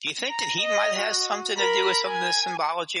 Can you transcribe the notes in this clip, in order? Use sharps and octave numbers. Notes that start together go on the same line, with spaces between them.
A#5
D#5
F#4
A#4 B5
G#5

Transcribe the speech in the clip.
Do you think that he might have something to do with some of this symbology?